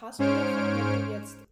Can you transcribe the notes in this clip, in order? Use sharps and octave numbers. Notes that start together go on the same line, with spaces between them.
G#2 C#4 C5 C#5 F6 D7